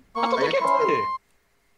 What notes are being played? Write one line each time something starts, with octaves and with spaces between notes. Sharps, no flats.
A#3 C#6
C#4 E4 C6